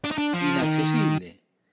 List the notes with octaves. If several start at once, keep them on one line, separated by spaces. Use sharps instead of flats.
D4
D#4
D4
F3
D#3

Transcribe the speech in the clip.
inaccesible.